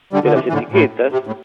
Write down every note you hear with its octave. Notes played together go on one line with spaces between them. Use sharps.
D3 G3
D3
C3 E3
E3
A2 D3
A2
C3
A2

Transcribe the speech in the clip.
de las etiquetas,